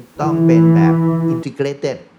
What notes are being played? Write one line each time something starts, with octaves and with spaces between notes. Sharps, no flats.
E3